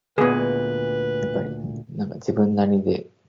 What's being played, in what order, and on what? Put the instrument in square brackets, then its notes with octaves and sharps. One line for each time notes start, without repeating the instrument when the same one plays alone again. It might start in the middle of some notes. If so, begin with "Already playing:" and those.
[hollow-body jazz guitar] D2 A#2 [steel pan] B3 G#4 [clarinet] B4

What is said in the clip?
な。うん。やっぱり、うんなんか自分なりで